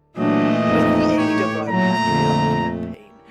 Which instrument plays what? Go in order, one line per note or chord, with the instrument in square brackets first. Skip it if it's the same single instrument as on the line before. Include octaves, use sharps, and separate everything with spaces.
[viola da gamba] A#2 E3 A3 [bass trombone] F#3 [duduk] D4 [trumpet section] D#5
[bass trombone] F2 [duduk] D#4
[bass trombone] A2 [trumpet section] G4 C#5
[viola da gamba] A#2 A3 [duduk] F#3 [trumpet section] A#5
[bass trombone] F2 [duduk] D3